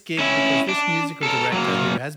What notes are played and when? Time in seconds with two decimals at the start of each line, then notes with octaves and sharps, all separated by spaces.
0.19 C#4 E4
0.69 D4
1.23 A4 A#4
1.52 F#3 A#3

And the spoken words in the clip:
gig because this musical director who has